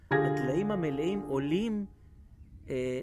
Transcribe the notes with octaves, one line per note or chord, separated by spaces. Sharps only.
D3 F4 G4 G#4 G#6 A#6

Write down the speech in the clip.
הדליים המלאים עולים אה,